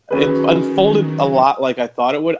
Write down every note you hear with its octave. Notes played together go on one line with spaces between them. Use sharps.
D#3 F#3 C#4 G#4 B4
F#3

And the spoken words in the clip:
it unfolded a lot like I thought it would.